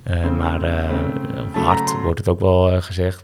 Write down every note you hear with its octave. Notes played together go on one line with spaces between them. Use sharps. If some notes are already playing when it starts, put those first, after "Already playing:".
C#3 A3 C4 C5
C#3 A3 C4
C#3 F#3 A3 A5
A#5
C6